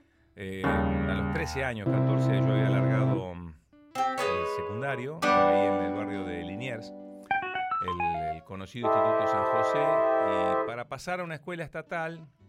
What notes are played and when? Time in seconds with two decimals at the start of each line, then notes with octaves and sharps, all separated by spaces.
0.64 D#2 C#3 G3
1.86 C3 E4
3.95 C4 G4
4.18 G#3 D#4 B4 C#5
5.22 G3 B3 D4 G4
7.31 G5
7.42 F#4
7.55 F#5
7.71 E6
7.88 C6
8.00 G#5
8.14 F5
8.84 E4 G4 A4 C5 D#5 E5